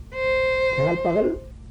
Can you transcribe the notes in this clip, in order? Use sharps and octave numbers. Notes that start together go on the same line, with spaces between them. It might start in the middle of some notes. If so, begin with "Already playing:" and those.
C5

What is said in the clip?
대갈박을